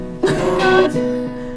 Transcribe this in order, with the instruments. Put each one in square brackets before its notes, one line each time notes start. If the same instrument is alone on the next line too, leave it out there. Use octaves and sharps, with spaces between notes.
[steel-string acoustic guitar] D#2 F3 F#3
[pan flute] F#4